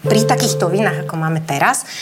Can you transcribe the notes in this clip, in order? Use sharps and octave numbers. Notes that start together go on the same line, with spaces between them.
D3 A4 C5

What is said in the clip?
Pri takýchto vínach, ako máme teraz,